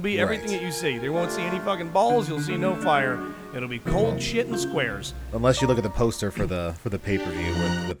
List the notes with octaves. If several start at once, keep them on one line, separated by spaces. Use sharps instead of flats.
F4 A#4 G#5
D3 G3 A3 D4 F4
D3
D3
A3
A3
D4
G#3
F#2
C3 E3 F#3 G3 A#3 E4
C#3 F4 G6
B1
D5 A#5
D4 G4
F2 A#5 F#6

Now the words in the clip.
be everything Right. that you see. They won't see any fucking balls. You'll see no fire. It'll be cold shit and squares. Unless you look at the poster for the for the pay per view with with